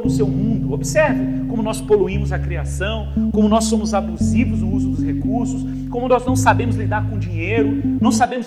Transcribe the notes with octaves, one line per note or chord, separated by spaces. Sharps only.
E1 E2 C#3 C4
C4
C#2 C#3
A3
G#3
A3
F#1 F#2 C#3 A3
A3
C4
C#4
C4
A1 G#2 C4
C#4
C4
A3